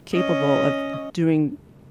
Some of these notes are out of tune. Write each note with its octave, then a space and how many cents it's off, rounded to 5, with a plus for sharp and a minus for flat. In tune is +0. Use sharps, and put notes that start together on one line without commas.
C#4 +0 D#5 +0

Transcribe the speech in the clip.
capable of doing